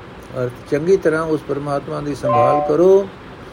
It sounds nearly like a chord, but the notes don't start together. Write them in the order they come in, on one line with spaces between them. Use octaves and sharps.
D5 C6 F#5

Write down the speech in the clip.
ਅਰਥ, ਚੰਗੀ ਤਰ੍ਹਾਂ ਉਸ ਪਰਮਾਤਮਾ ਦੀ ਸੰਭਾਲ ਕਰੋ।